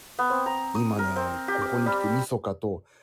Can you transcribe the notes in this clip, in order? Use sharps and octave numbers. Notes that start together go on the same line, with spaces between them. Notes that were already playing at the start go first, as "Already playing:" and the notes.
B3
C4
A#5
D#6
A#4
C4
G4
D6
G3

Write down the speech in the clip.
今ね、ここに来てミソカと、